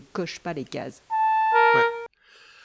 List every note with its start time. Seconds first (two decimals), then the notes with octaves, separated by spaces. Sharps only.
1.12 A5
1.54 A#4